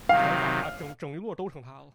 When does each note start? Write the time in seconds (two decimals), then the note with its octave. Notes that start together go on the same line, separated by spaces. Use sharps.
0.09 C3 D#3 F#3 F5